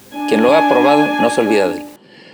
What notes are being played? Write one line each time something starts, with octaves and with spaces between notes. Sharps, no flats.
D4 G#5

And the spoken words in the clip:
Quien lo ha probado no se olvida de él.